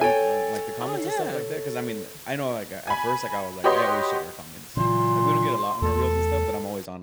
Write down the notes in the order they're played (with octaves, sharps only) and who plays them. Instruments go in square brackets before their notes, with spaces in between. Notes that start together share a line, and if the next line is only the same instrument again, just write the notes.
[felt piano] A4 C#5 [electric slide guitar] G5 G#5
[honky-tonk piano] G#5 B5
F#4 G4 B4 C#5 D#5 C6
[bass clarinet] A#2 [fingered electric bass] C#3 E3 F#3 [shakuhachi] C6
[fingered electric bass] E2 A3 [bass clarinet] A4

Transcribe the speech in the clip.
I mean, like the comments and stuff like that. Because I mean, I know like at first like I was like I always check our comments. Like we don't get a lot on our reels and stuff, but I'm always on.